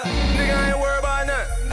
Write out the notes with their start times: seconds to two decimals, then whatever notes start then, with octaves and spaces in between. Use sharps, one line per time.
0.05 F3
0.09 A#3
0.13 D4
0.17 C#4
0.21 G3